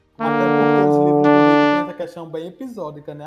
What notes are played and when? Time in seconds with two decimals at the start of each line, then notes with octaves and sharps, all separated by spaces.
0.21 D3 A#3
1.25 D4